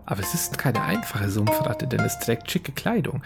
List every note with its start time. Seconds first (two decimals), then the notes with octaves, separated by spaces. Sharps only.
0.23 F3
0.75 C4
0.94 F5
1.47 D#4
1.99 F5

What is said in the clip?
Aber es ist keine einfache Sumpfratte, denn es trägt schicke Kleidung.